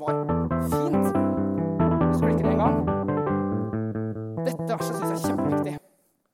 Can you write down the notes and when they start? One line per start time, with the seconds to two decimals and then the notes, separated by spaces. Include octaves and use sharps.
0.07 D3 A4 D5
0.29 E2 A4 D5
0.51 E2 C5 E5
0.72 D3 A4 D5
0.93 G2 G3 C4
1.05 G4
1.15 G2 C4 E4
1.37 G2
1.58 E3
1.79 E2 E4 A4
1.91 E4
2.01 E2 D4 G4
2.22 E3 A3 D4
2.44 E2 A3 D4
2.65 D3 A3 D4
2.87 G2 D4 G4
3.08 D3 C5
3.17 A4
3.26 G2 G4 C5
3.52 A2
3.73 A2
3.95 A2
4.15 A2
4.37 E3
4.59 E3
4.80 E3 G4 C5
4.94 G4
5.02 E3 E4 A4
5.24 G2 D4 G4
5.38 C4 E4
5.45 D3
5.52 D4 G4